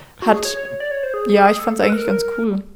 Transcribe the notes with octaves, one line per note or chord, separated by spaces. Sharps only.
F#4
G#4
C#5
C#5
D5
C#5
C5
G#4
G#4
G#4
A4
A4
B4
A#4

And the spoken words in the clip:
hat, ja, ich fand es eigentlich ganz cool.